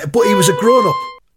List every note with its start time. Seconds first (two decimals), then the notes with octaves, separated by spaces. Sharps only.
0.19 B4
0.66 C6